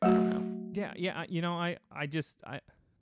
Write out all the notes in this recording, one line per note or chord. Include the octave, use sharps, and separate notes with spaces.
F#3 A3 F#4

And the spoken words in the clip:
I don't know. Yeah, yeah. I- You know, I, I just, I,